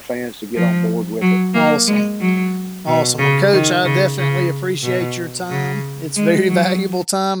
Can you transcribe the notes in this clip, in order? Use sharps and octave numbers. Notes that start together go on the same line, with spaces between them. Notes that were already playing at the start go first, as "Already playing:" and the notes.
F3
F#3
A#3
G#3
F#3
B2
C#3
D#3
C#3
C#3
B2
C#3
G#3
F#3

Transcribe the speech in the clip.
fans to get on board with it. Awesome. Awesome. Well, Coach, I definitely appreciate your time. It's very valuable time,